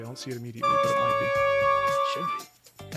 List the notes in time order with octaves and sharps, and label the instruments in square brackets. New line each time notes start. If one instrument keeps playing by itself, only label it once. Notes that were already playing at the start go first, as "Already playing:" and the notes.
[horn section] C#5 [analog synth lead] D6